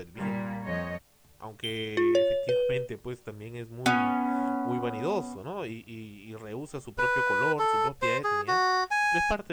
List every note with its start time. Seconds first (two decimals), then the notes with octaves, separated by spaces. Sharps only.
0.17 A#2 G3 A#3
0.63 F2 C#5 D#5
1.64 G7
1.97 F4
2.15 C#5
2.49 B4
3.86 B3 C#4
6.98 B4
7.59 A4
8.02 C5
8.24 G#4
8.48 F#4
8.91 G#5